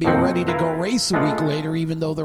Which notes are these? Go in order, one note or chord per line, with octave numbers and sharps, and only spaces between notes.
F2 B2 A#3 C4 F#5
E4 F4 A#4 B4
G#3 A3 B3 D4 F4 F#5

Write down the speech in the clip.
be ready to go race a week later, even though the